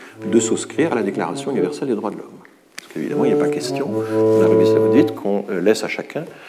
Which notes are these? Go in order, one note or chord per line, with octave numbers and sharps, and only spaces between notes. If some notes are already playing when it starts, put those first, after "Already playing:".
A2
A2
B2
C#3
C#3
C#3
D3
D3
B2
C#3
A2
A2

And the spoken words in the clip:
de souscrire à la Déclaration universelle des droits de l'homme. Parce qu'évidemment, il n'est pas question, en Arabie saoudite, qu'on euh, laisse à chacun